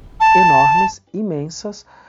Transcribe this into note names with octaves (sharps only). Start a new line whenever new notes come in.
A5